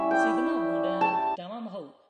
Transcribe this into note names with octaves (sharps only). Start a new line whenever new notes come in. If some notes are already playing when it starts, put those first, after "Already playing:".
Already playing: G3 C#4 E4 E5
G5
A5